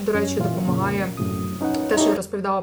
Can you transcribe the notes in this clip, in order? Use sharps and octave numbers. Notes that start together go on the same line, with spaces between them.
F#2 C#4
A#2 E3 F4
F2 A#2 C#3
F#2 A2 C3 D#6
C#4 D#4 B4 C#5 F#5
D#4 E4 G4 A4 C#5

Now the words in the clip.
до речі, допомагає. Те, що я розповідала